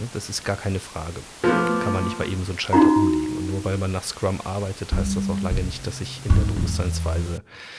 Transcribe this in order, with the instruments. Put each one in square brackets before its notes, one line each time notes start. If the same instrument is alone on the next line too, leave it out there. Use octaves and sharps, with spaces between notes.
[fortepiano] F3 B3 [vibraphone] A3 D6
[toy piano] D#4 E4 F#4 A#5
[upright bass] G3
C3
G#2
E2